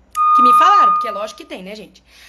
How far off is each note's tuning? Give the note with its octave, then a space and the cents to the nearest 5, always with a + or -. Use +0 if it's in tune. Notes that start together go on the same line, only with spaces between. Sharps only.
D#6 -25